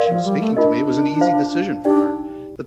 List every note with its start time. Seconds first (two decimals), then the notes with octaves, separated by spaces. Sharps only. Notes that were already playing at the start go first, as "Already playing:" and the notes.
Already playing: A#4 D5 F5 C6
0.08 F3
0.24 G3
0.40 A3
0.56 D4 F4 A#4 D#5
1.21 F4 C5 F5
1.85 D4 D#4 G4 D5 G5